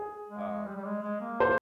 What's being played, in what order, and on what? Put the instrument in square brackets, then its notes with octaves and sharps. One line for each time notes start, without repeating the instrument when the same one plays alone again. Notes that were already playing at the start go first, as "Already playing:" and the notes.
Already playing: [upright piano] G#4
[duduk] G#3
G3
G3
G#3
G#3
A#3
[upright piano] C5